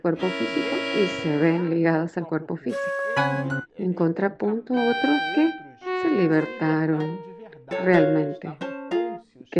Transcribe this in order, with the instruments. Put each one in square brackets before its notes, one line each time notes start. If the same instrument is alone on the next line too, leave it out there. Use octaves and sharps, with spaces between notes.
[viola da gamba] C#4 E4 A#4
[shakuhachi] C#5
[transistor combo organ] C#3 C4 [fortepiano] F#5 G#5 B5
[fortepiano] F#6
[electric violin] G5
F#4
C5
[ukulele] A#4
A4 C#5
F4 F#4 C#5 F5
C#4 C5 A5
F4 G#4 F5 A#5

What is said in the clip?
cuerpo físico y se ven ligadas al cuerpo físico. En contrapunto otros que se libertaron realmente, que